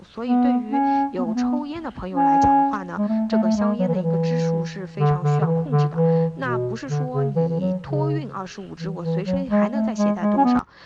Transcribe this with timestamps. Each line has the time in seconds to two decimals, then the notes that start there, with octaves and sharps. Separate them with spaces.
0.24 B3
0.71 C#4
1.18 B3
1.26 A3
1.35 B3
2.13 C#4
2.98 G#3
3.08 A3
3.31 A3
3.43 A3
3.56 G#3
3.79 F#3
3.88 E3
3.95 F#3
4.03 E3
4.98 D3
5.22 D3
5.41 D3
5.45 E3
5.69 D3
5.93 E3
6.40 B2
6.88 D3
7.12 C#3
7.35 E3
7.48 E3
7.60 F#3
7.83 C#3
8.78 E3
9.02 E3
9.25 F#3
9.48 G#3
9.72 A3
9.96 G#3
10.20 G#3
10.37 C#4
10.44 B3